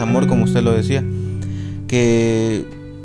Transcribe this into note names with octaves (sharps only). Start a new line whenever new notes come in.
C3 F#3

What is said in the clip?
amor, como usted lo decía. Que